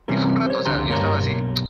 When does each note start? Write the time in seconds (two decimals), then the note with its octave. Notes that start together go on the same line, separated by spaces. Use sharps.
0.08 C3 E3 G3 C#4 A#4
0.46 C5 C#5
0.65 C#2 D3 G4 A#5 C6
0.89 G2 A#3 A#4 C#5 D#5 A#5
1.19 B1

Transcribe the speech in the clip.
Y fue un rato, o sea, yo estaba así